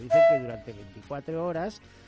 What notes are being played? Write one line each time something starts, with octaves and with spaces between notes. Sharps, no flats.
E5